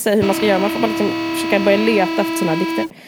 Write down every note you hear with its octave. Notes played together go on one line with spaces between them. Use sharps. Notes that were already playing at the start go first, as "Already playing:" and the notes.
E4 D#5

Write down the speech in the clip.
säga hur man ska göra, man får bara liksom försöka börja leta efter såna här dikter.